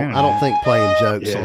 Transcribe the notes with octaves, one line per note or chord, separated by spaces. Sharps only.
G#5
D#5